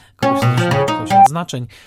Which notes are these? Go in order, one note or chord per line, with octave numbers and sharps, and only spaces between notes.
C#4
B2
F3
C#3
D#4
G3